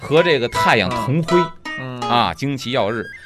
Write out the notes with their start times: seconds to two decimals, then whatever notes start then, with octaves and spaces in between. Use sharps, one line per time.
0.17 E4
0.55 B4 E5
0.91 E4
1.28 B4 E5
1.65 D#4
2.02 G#4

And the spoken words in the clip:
和这个太阳同辉，嗯啊，旌旗耀日，